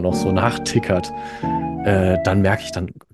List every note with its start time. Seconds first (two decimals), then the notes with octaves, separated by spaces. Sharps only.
0.08 D2 D3 F#3 A#3 D4 G5
0.75 G#5
1.42 D#2 C#3 E3 A5
1.58 G#5
1.76 F#5
2.01 F5
2.09 E5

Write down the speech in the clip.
noch so nachtickert, äh, dann merke ich dann